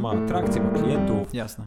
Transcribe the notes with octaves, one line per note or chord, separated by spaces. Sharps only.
A2 A3
A2
G3 A#3
A2
D#3 A3
F2 G3